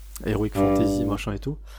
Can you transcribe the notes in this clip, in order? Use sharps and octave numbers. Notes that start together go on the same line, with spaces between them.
G2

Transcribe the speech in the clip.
heroic fantasy, machin et tout.